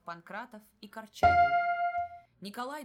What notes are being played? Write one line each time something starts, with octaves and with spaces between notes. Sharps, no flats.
F5